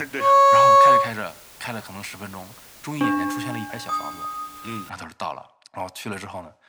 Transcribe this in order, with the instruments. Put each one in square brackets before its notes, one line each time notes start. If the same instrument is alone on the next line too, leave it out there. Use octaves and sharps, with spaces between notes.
[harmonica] C#5
[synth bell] D4
D#6